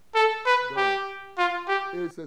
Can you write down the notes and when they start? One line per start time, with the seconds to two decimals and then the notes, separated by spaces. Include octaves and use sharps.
0.15 A4
0.46 B4
0.77 G4
1.38 F4
1.68 G4